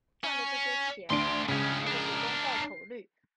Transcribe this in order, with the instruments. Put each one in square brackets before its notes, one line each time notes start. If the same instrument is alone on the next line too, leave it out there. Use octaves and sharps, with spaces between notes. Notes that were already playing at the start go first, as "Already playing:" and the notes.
[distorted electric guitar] C#4
[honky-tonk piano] D2 D4 D7 [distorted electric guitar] A3 C6
[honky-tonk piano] C#2 C#3 [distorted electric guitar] G2 C#4
[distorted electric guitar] D4 A#4
[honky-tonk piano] C7